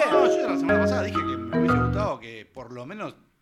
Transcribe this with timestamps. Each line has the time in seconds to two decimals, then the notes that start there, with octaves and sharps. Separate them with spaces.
0.11 E4 F#4 G#4 C#5 D#5 F5
0.48 C#4
0.68 F#2 G3 G#4 D#5 F6 G#6
1.15 E4 D#6 E6
1.53 E3 B3 A#4
1.68 D2 A#2 B4 D#6 F6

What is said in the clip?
No, yo ya la semana pasada dije que me hubiese gustado que por lo menos